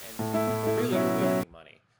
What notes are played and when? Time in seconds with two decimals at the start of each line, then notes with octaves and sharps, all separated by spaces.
0.19 A2
0.33 A3 E4
0.47 A2
0.63 A3 E4
0.77 B2
0.92 F#3 C#4 E4
1.07 B2
1.21 F#3 C#4 E4